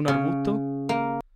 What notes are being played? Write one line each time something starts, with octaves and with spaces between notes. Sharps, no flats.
C#3
A#3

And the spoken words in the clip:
un arbusto,